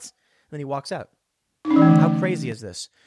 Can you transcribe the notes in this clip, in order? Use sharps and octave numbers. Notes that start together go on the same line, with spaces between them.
D#4
C#4
E3
A3
D3